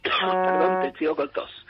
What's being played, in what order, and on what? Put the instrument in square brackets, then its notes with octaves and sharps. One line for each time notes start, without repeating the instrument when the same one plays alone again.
[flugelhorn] F#3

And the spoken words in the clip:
Perdón, te sigo con tos.